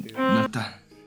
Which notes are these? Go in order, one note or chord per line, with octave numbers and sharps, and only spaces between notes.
C4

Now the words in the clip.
no está.